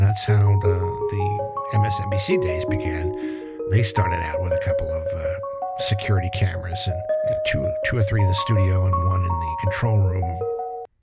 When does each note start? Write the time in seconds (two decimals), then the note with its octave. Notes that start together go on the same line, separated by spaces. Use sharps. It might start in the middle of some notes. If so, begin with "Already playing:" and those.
0.09 F#5
0.28 G#4
0.47 A#5
0.65 G#4
0.83 A#5
1.01 G#4
1.20 G#5
1.39 C#5
1.57 C#6
1.75 G#5
1.94 C#6
2.12 C#5
2.31 F#4
2.48 D#5
2.68 D#4
2.85 D#4
3.04 F#4
3.22 D#4
3.41 A#4
3.59 A#4
3.78 C#5
3.96 A#5
4.14 A#5
4.34 C#5
4.51 C#5
4.70 C#5
4.89 C#5
5.06 C#5
5.25 C#5
5.43 C#6
5.62 F#5
5.80 C#5
5.98 F#5
6.17 F#5
6.35 C#5
6.55 C#5
6.73 F#5
6.90 D#5
7.09 D#5
7.27 D#5
7.46 D#5
7.64 D#5
7.83 C#5
8.01 C#5
8.19 A#5
8.38 C#6
8.56 C#5
8.75 C#5
8.93 C#6
9.11 C#6
9.30 A#5
9.48 A#5
9.67 C#5
9.86 C#5
10.04 A#4
10.22 F#5
10.41 A#4
10.59 F#5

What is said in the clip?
that's how the the MSNBC days began. They started out with a couple of uh, security cameras and you know, two two or three in the studio and one in the control room.